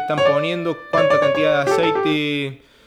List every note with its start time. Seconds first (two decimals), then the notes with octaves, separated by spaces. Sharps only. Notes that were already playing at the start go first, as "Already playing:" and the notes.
Already playing: F#5
0.18 C#5
0.26 D5
0.93 D5
0.98 C#5
1.10 D5
1.22 C#5
1.35 C#5
1.67 G4
1.71 A4
1.83 A4
1.95 G4